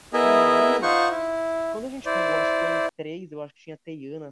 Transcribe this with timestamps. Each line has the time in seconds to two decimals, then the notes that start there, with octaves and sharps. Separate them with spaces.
0.13 B3 E4 G#4 A#4 D#5 E5
0.82 D#4 F4 C5 F#5 C#6
1.11 E4
2.06 E4 C5 D5